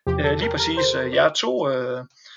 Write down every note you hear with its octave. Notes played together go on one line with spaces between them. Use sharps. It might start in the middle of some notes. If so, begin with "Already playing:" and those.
E2 C3 F3 G4
A4
A#4
A#4
C5
D5